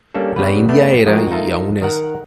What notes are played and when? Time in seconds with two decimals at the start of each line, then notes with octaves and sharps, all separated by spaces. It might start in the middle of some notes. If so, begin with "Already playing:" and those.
0.14 G3 A#3 C#4 D4 A4
0.36 G2 C#3 G3 B3 B4
0.69 A3 B3 D4 D5
1.06 F3 G#3 C4 F4 F#4 A#4
1.31 D#4 F4 A4 A#4 E5
1.82 D#3 A#4 F#5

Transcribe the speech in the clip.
La India era, y aún es,